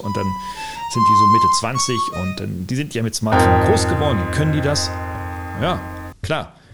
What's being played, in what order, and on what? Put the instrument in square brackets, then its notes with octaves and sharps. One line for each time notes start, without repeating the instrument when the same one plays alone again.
[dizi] B5
A5
A#5
C6
C#6
D#5
[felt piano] F2 G#2 A#4 G5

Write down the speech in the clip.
und dann sind die so Mitte 20 und dann, die sind ja mit Smartphone groß geworden, dann können die das. Ja, klar,